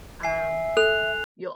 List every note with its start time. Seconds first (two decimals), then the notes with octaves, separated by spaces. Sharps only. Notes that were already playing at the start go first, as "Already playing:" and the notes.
0.23 E5 G#5 C7
0.77 A4 F#6 F7